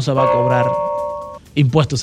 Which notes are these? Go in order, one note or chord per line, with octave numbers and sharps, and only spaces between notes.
C5 D5 A#5 C#6